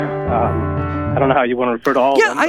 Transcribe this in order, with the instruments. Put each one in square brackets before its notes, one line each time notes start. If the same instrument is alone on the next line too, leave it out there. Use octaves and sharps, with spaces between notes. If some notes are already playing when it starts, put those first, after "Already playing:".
Already playing: [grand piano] D3 D4 G4
G4
[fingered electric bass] F2 [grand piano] A3
[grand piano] D3
D4
D3
D4
[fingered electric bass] A2 [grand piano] D3